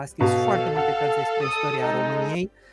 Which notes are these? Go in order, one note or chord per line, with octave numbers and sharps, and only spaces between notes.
B2 A4 F5
F5 F#5
D#6
G#3 D#4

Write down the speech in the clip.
A scris foarte multe cărți despre istoria României,